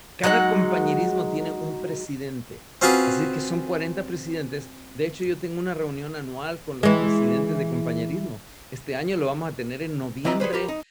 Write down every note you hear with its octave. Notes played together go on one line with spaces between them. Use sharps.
F#3 G#3 D#4 F#5
C4 C#4 F4 F#4 G#4 B4
E3 G#3
E3 C4 B4 D#5 A#5
G3 G#4 B4 C5
G4 A#4 B4
D#4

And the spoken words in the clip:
Cada compañerismo tiene un presidente. Así que son 40 presidentes. De hecho, yo tengo una reunión anual con los presidentes de compañerismo. Este año lo vamos a tener en noviembre,